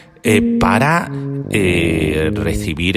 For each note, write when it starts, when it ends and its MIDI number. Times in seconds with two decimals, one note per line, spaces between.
0.26 0.82 58
1.06 1.44 49
1.45 2.17 31
2.23 2.67 44